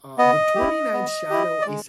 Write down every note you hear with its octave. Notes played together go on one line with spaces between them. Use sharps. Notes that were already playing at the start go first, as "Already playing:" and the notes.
B3 D#5
E4 G4
B3
E4 G4
D5
G#3